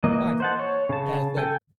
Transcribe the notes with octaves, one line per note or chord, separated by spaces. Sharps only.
E3 A#3 D#5
C5 F#5 A5
C#5
C#3 A5
A4 G5 G#5